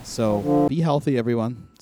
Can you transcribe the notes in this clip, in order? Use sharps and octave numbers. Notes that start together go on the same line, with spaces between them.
F3
D3 F3